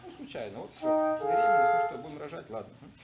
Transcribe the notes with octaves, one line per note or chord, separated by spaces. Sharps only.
D#4 D#5 G5
G#4 A4 F5